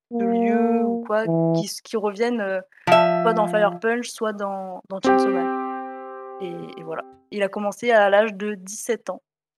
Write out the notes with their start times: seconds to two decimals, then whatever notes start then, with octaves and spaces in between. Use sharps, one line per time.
0.13 A#3
1.26 E3
2.87 F3 E5
5.04 C4 G4 G5